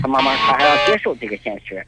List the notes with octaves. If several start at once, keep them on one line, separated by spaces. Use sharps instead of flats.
D#3 A3 C#6
C#4 G#4 D5 G6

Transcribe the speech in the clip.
他慢慢他还要接受这个现实。